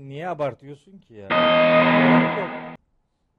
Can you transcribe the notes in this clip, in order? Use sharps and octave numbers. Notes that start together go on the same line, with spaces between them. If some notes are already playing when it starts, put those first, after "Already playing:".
E2 D#5